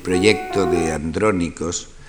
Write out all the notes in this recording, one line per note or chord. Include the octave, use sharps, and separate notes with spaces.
F#4
F4
F#4
G4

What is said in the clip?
proyecto de Andrónicos